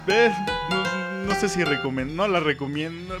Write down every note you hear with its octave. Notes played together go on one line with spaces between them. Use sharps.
G#5
B4
F5
C5
G4
F5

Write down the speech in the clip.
No, no sé si recomiendo, no la recomiendo.